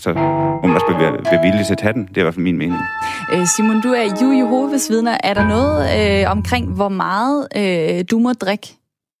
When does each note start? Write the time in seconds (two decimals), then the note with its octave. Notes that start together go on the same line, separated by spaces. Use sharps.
0.14 G1 E3 E5 G5 A#5 C7
0.66 G#4 A#4 G#5 A5 C#6 D#6
0.92 D4 G#4 C#5
1.25 E4 G#5
2.70 A5 E6
4.06 G#3 D#4
5.36 G#1 F2 G#3 B5 G6 D7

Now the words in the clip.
Så må man også være villig til at tage den. Det er i hvert fald min mening. Øh, Simon, du er jo Jehovas vidner. Er der noget øh, omkring, hvor meget øh, du må drikke?